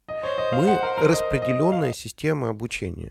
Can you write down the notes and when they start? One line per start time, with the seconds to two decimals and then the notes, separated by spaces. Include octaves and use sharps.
0.08 D#5
0.23 C5 C#5
0.38 D#5
0.53 F5
0.67 F#5
0.83 A#4
0.98 A#4
1.13 D#5
1.42 D#5
1.72 F5